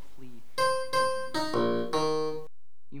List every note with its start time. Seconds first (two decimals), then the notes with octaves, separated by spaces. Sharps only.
0.58 C5
0.93 C5
1.35 D#4
1.54 A#1
1.93 D#3